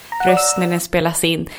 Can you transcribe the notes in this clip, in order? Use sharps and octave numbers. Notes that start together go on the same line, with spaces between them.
A#5
F#5
D5
E6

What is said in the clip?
röst när den spelas in.